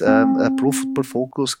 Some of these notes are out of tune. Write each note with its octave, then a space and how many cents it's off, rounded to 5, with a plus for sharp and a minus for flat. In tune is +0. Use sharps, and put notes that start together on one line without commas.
C4 +30